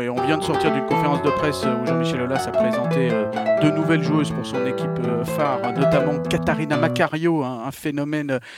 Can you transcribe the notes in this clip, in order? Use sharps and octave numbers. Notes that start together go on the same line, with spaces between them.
F#2 G4
F#2
G4
A3
E3 A4
F#2
C5
F#2
A3
E3
F#2
F#2 F#5
E5
A3
D5
E3
B4
A2 C5
A2 F#5
E5
G3
E3
A2
A2
G3 B4
E3
A2
A2 C5
C5
D5
G3
F#5
E3
E5
C5
E2 B4
E2
A3
B2 D5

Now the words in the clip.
Et on vient de sortir d'une conférence de presse euh, où Jean-Michel Aulas a présenté euh, deux nouvelles joueuses pour son équipe euh, phare, notamment Katharina Macario, un, un phénomène